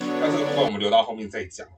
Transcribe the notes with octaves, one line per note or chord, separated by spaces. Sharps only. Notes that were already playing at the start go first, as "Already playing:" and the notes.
Already playing: D3 F#3 B3 D4 C#5
D5